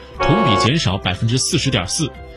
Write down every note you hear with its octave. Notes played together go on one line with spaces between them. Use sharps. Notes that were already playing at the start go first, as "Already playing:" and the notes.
A#2 F3 A#3 C#4 F#4